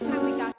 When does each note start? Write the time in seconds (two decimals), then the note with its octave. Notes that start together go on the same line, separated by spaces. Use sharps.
0.01 A#3
0.05 D4
0.08 C#4
0.12 F#4